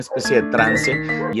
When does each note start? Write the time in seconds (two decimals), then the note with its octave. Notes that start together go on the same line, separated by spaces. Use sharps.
0.24 A3 G#6
0.41 D4
0.58 D#3 A6
0.67 A#6
0.75 D#3 B6
0.84 C7
0.92 D#3 B6
1.09 A#3 B6